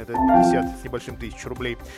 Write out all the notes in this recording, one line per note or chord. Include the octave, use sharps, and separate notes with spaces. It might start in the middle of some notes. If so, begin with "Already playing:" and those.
C4 A5
F5
F3 G5